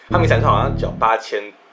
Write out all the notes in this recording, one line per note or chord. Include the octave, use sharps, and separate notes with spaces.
D1 E2 A2